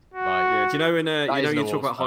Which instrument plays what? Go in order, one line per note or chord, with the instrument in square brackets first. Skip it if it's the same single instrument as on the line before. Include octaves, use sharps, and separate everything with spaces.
[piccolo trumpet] F#4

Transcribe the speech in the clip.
Like, Yeah, do you know in uh, you know you talk about fan.